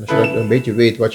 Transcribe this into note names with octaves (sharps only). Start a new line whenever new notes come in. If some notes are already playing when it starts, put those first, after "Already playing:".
C#3 E4 A4 B4
E7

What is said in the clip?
als je dan ook nog een beetje weet wat